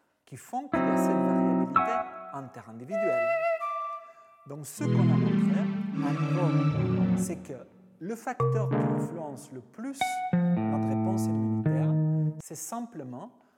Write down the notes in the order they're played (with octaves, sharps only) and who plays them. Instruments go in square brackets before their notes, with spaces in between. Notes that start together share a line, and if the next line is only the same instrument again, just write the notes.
[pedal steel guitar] F#3 C4 D#4 E4
E5 F#5 G#5 C#6 E6
[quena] E5
D6
[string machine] B2 E3 G#3 C6
G3 A3
D3 D#3 C#4 D6 E6
F2 A#2 F#3
[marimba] C3
[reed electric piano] D3 G#3 A#3
[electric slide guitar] F#5
F3
A2
D#3